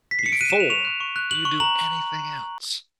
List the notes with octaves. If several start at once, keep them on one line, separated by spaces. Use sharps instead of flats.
B6
C7
C#7
D7
F#6 D#7
E7
F#6 F7
C#6 F7
F#6
C#6
F#6
F#6 F#7
C#6
A#5 F#7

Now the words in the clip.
before you do anything else.